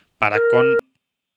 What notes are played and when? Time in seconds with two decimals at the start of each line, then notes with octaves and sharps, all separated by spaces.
0.35 A#4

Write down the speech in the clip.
para con